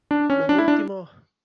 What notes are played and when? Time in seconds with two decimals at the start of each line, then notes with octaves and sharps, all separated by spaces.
0.11 D4
0.30 C#4
0.49 D4
0.58 E4
0.68 D4